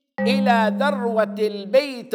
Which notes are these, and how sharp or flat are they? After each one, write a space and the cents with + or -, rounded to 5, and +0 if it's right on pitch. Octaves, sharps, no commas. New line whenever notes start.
G3 +40 C5 +0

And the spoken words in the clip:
إلى ذروة البيت